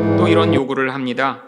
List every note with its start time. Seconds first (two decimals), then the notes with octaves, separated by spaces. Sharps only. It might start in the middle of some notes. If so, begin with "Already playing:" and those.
Already playing: G#2 E3
0.09 G3
0.17 G#3
0.42 F3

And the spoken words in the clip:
또 이런 요구를 합니다.